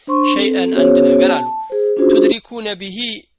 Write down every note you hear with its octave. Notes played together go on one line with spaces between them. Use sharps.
D4 C5 C6 C#6
C4 A4
B3 C#4 F#4 G#4 C5 C#5
A5
G#4 C5
C#4 D4 F4 F#4 G#4 C5